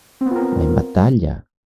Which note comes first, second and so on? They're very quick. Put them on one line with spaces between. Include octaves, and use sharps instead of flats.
C4 B3 F4 A#4